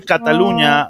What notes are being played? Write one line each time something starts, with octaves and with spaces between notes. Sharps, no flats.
A#3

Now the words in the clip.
Cataluña,